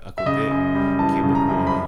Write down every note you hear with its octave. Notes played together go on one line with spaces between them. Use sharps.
E5
C#3 D#5
F#2
G3
E3 A5
C#3
A#5
F#2
B5